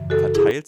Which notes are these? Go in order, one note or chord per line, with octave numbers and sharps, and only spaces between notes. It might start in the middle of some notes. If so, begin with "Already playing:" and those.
Already playing: F#2 C#3 E3
F#4 A4
E4 G#4